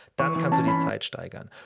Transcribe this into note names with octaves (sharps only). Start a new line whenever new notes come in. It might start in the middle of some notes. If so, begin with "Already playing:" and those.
E3 C#6
E3
C#4 A5
C#4 B5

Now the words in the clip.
dann kannst du die Zeit steigern.